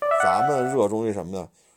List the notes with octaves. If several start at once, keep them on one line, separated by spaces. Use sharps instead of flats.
D5
E5
F#5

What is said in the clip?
咱们热衷于什么呢？